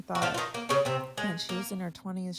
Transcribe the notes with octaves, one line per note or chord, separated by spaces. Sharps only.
F#4
F3 F4
F4
D#3 D#4
A#3
C#3 C#4
C3 C4
G#3
A#3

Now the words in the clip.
thought when she was in her 20s,